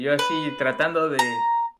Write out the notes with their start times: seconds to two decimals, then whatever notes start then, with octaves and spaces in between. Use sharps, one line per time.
0.19 B4
1.19 A#5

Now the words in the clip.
Yo así tratando de,